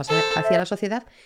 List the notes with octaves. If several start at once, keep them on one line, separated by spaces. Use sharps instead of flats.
A4 C5
E5